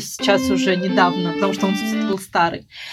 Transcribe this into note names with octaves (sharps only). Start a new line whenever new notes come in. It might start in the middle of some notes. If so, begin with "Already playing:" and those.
C4 C5
C4
G3
C4 A4
D4
D4
D4 G4
A3
D4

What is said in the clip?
сейчас уже недавно, потому что он был старый.